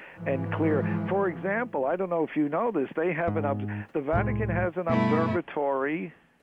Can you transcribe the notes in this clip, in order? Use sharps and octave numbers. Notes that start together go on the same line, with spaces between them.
G#2 E3 F3 G#3
G#2
C2 A2 G#3
G2 B2 A3 E4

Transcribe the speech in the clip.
and clear. For example, I don't know if you know this, they have an obs- the Vatican has an observatory